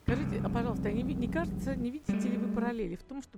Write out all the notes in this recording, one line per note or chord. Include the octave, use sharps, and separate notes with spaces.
F1 C2 G2 C#3
G3 A3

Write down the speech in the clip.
Скажите, а, пожалуйста, а не, не кажется, не видите ли вы параллели в том, что